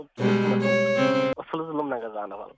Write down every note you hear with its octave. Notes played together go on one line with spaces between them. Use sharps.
B2 G3 G#3
C#5
C#3 C4